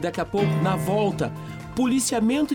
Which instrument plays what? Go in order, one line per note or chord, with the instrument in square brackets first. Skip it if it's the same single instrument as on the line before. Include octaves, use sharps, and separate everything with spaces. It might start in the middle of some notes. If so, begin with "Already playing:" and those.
[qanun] D#3 A3 G4 C5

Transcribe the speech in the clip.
daqui a pouco, na volta, policiamento